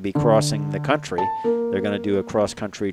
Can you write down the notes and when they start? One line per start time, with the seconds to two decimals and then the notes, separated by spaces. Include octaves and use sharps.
0.15 D3
1.18 A5
1.44 A#3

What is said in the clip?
be crossing the country. They're going to do a cross country